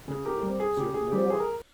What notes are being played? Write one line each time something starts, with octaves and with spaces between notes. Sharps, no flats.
C#3 G#4
G4 A#4
G3 C4
G#4
C#3 G4
G#4
G3 C4 G4
G#4
A#4